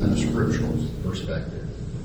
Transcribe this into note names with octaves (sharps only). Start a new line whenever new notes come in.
F1 A#1 D#2